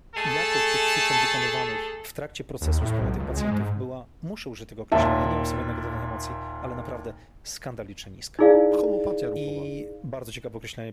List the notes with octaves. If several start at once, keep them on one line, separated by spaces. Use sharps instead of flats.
A3 G#4 A4 A5
D#2
A2
B1
C#2
G#3
G#2
D#2 A#2 E5 A5
D#4 E4 G#4 D5 F5